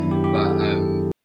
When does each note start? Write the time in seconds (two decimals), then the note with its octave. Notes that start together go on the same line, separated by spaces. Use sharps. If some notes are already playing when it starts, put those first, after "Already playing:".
Already playing: F#2 D#3 F#3 B3 D4 E4
0.11 G4
0.24 G4
0.36 G#4
0.49 A4
0.61 A4